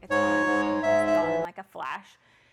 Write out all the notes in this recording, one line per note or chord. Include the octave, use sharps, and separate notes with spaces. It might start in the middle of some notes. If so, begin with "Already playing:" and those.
G#2 C#5
G#2
G#2 E5
E5
E3